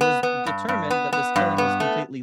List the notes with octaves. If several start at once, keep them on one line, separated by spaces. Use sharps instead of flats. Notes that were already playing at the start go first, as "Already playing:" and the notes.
B3
B3
G2
G2
B3
B3
G2
B3
A3